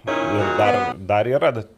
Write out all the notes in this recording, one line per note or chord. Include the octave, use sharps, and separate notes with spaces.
A#2 D#3 C#4 D#4 E4
A#2 C#3 G#3 F#4 A#4
B3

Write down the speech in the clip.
Ir dar, dar yra